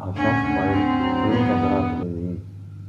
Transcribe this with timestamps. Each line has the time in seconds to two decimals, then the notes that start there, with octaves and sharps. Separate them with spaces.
0.15 D2 C#4
0.44 D2
0.72 D2 C4
1.00 F#3
1.29 E2 B3
1.57 E1